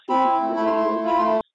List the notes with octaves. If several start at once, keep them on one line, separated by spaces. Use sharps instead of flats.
C4 B5
E4
A3
A3 B5
C6
E4
C6
A3
F4 B5
A3 C6